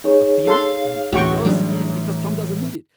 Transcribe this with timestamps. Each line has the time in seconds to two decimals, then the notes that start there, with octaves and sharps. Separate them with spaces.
0.04 D#4 G#4 C#5
0.47 A4 F5 C6
1.12 A1 D2 A2 E3 F#4 G5 C#6
1.45 F#3 G3 D4